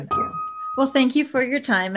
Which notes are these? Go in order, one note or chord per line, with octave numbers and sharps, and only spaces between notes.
D#6